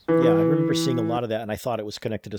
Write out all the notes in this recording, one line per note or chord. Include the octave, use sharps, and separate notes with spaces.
E3
E3